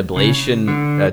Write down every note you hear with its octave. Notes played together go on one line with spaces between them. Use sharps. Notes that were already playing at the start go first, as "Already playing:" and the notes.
C#3
D3